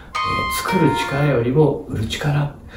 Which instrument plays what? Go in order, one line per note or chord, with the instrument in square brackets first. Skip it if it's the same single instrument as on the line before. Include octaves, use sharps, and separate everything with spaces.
[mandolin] D#5 C#6 [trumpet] C6
[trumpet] F4 [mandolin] A#4
[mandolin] C#6